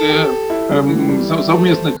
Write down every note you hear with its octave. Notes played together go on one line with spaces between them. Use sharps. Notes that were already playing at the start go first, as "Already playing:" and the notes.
Already playing: A4
G4
E4
G3
E3
G3
E4
A3 G4
C5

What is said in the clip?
э, эм, совместных